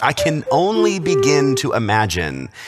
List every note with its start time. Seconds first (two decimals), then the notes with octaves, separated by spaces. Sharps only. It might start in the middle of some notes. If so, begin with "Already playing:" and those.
0.18 D5
0.47 C5
0.75 F4
1.02 G4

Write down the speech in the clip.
I can only begin to imagine